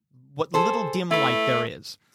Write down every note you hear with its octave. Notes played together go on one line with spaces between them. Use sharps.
G#4 A4 C5
A3 E4 B4